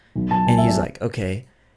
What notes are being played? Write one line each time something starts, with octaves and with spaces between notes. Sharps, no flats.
B1
B2 F#3 A5
B1 G#5
E5
B2 F#3 D5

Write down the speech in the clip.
And he's like, okay,